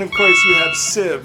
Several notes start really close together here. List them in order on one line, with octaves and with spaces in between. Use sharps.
C#6 F6 E6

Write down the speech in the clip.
of course you have Sib,